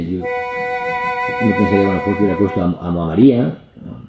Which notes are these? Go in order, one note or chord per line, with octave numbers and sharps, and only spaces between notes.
B4 F#5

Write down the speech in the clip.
Yo, uno pensaría, bueno, porque hubiera puesto amó a María,